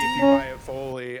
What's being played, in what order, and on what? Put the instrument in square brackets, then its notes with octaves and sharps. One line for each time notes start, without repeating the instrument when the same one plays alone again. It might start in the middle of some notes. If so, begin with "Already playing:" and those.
Already playing: [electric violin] A#5
[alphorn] C#4